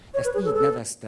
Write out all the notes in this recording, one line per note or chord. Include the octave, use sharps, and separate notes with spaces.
C#5
B4
G#4
A4
A4